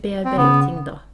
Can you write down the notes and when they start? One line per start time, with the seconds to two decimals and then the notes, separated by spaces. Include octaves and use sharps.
0.25 C4
0.36 C#3 B3